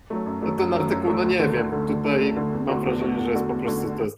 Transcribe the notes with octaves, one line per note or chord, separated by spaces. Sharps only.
F#3 A3
F#2
F#3 A3
F#2
F#3 A3
F#2
F#3 A3
D2
D3 A3
D2
D3 A3
D2
D3 A3
D2
D3 A3
E2
D3 A3 F#4
E2
D3 A3 F#4
E2
D3 A3 F#4
E2
D3 A3 F#4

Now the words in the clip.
no ten artykuł, no nie wiem, tutaj mam wrażenie, że jest po prostu, to jest